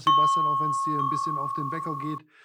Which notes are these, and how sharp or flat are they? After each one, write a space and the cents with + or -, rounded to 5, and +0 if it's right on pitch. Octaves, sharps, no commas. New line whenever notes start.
C#6 -30
C#6 +35